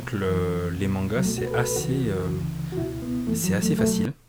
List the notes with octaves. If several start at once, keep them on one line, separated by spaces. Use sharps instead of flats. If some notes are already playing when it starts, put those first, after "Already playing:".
Already playing: B2
F#2 E3
C#2 B2
F#3
C#2 B2 A3
F#4
B4
A4
B4
C#2 C#3 E3 F#4
C#2 C#3 E3
F#4
C#2 B2 E4
B3
F#2 E3 A3
F#3
A3
C#2 B2 A3
F#3